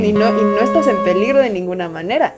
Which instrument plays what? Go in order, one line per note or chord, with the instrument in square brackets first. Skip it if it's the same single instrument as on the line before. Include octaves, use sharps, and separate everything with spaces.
[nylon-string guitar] G#3 [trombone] C#5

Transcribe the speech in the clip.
ni no, y no estás en peligro de ninguna manera.